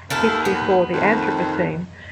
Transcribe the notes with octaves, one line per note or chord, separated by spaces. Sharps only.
D#2 E4 F4 A4
B3
F2 D#3